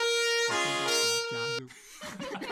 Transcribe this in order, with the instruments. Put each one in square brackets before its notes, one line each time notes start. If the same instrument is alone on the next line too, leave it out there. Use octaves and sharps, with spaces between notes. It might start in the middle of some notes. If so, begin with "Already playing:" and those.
Already playing: [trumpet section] A#4
G#3 C#4 F4 G#4
A#4
A#4